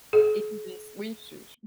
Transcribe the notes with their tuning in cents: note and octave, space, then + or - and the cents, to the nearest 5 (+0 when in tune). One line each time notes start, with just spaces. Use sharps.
G#4 +45